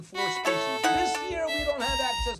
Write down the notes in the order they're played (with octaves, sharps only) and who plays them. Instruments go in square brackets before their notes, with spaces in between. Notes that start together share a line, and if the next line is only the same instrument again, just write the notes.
[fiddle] F#4 B5
[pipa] A3 E4 C#5 [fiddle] A4
[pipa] D#4 E4 F#5
D4
[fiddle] E5
A#5